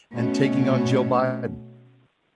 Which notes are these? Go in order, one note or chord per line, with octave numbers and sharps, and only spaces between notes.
B2 A3 C#4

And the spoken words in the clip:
and taking on Joe Biden.